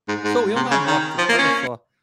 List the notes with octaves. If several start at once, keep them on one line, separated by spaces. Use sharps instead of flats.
G#2
G#2
C3
C#3
D#3
F3
A#3
C#4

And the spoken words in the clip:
sou eu na moto. Olha só.